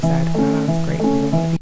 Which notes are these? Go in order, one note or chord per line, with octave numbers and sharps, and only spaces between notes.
E3
A3 C#4
E3
A3 C#4
E3